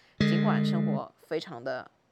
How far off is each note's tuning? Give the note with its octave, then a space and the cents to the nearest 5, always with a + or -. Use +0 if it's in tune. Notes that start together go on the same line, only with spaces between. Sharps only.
D3 +25 G#3 +0